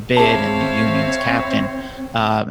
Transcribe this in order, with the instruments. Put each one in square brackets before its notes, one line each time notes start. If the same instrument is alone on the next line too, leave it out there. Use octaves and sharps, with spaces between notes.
[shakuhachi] C4 [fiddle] E4 F5 [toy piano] G#4 A5 [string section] C#5